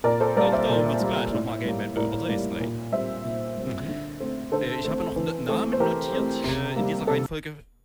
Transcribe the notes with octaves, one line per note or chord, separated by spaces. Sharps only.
A#2 A#4 D5
A4 C5
G3 A#3 A#4 D5
C5 E5
A#2
G3 A#3
A2
G3 A#3
A2 A#4 D5
G3 A#3
A#2
G3 C4 C5 E5
A#2
G3 C4
D3
A3 C4
D3 A4 C5
A3 C4
E3
A3 C4
C5
E3 G4 A#4
A3 C4
C3
G3 A#3
C3 A4